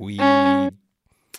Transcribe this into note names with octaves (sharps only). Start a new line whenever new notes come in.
C#4